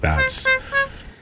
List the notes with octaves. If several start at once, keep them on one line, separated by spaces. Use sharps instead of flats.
C5
C5
C#5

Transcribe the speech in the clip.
That's